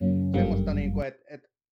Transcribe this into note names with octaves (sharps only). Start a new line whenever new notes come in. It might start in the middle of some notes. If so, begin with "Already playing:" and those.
Already playing: F#2 C#3 F#3 A#3 C#4
G1 F#2 D3 G3 A#3